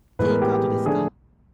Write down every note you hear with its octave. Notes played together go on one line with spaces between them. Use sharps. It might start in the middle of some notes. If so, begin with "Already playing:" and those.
A2 E3 G#3 B3 B4
A#4
G4
G4
D3 F3 A3 D4 G#4